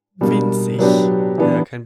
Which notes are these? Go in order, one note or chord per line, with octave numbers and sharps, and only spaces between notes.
B2 G3 A#3 D4
F#3 B3 D4 G4
E3 B3 D4